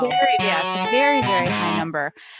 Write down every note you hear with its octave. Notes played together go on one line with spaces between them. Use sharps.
F#5
F#3
A4
B2 B5
E2 G#2